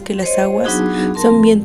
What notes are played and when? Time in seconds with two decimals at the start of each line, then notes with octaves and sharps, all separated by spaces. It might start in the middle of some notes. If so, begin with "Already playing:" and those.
0.23 C5 C#5 D#5
0.64 F#3 B3 D4 D#4 F#4 G#4
1.15 A#4 A5 C6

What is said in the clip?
que las aguas son bien